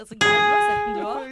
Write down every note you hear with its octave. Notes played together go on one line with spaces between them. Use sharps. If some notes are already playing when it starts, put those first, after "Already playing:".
G#4